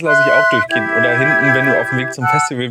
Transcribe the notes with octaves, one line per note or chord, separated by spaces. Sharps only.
E5 C6 F#6
E4 G4 E5 G#6
F#5 A5 E6 F#6